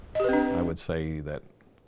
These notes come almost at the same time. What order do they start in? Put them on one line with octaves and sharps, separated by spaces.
D#5 G4 B4 C4 D4